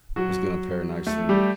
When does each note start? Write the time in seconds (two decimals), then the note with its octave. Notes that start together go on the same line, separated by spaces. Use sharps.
0.16 F#3 F#4
1.07 A3 A4
1.29 G3 G4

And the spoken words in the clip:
is gonna pair nicely.